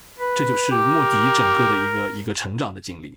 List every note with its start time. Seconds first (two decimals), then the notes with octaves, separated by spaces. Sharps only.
0.20 B4
0.71 G4 A#4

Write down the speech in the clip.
这就是莫迪整个的一个一个成长的经历。